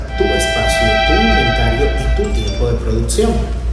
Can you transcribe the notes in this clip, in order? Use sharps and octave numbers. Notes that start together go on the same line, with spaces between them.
E5 G5
A1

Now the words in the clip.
tu espacio, tu inventario y tu tiempo de producción.